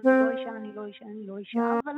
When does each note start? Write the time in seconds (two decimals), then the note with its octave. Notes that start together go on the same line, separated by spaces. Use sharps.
0.04 C4
1.53 A#3